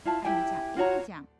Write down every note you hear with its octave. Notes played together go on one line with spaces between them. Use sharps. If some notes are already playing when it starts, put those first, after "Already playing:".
E4 F4 F5 A5
E4 G4 G5 G#5
F4 F#4 C#5 A#5